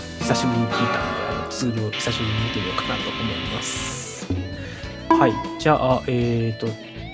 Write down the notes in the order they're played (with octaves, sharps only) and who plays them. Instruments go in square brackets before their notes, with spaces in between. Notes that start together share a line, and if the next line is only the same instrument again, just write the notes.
[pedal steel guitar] F3 F#3 C4 [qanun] A#3 [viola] A#4 D5
[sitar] F#2 G3 F#4 [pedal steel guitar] G#3 [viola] G#4 F5
[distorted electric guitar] C3 A#3
[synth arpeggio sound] F#2
E4